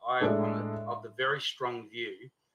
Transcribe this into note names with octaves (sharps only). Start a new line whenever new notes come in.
A2 G#3 D4 A4